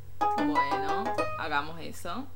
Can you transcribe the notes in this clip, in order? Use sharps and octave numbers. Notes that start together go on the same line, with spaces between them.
G#4
D4
B5
G4
G4
G#3
D#5